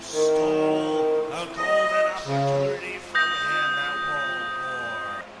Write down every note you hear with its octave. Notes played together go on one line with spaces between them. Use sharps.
D#3
D#5
C#3
D#6 G6 A#6